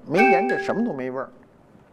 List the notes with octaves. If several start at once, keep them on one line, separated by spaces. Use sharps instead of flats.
G4 G5 G6 C#7 E7
G#6